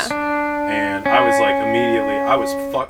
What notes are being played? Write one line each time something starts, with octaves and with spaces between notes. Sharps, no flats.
D4
C#4